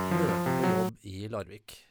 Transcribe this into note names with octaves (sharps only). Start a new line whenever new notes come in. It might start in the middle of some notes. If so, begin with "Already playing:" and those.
Already playing: F#2
F3
F3
C3
F#3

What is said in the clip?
møter på jobb i Larvik.